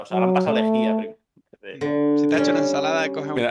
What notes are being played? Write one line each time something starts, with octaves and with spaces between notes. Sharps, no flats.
F#3
A3
D3
G3 C#4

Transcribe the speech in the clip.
O sea, le han pasado lejía primero. Mm, Si te ha hecho una ensalada, coges Mira.